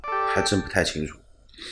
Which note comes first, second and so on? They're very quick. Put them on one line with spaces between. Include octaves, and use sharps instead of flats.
D5 A4 G4